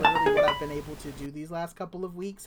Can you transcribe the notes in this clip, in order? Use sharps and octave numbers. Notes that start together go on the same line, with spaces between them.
A5
A#5
G#4
D5
B5